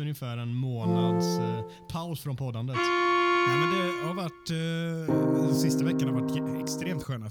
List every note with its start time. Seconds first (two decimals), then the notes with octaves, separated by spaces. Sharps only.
0.82 F3 A4
2.74 F4 C#6
5.08 C3 D#3 C4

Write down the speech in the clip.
ungefär en månads eh, paus från poddandet. Nej, men det har varit, eh, de sista veckorna har varit extremt sköna